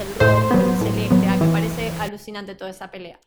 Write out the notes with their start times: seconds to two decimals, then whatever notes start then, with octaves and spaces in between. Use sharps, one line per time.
0.20 A2 C5
0.51 F#3 B3
0.81 A2
1.11 F#3 B3
1.41 E3